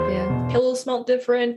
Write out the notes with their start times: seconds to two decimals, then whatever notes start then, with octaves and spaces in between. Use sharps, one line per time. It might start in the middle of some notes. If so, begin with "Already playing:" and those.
Already playing: E2 C5
0.30 B2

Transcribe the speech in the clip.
yeah. Pillows smelled different.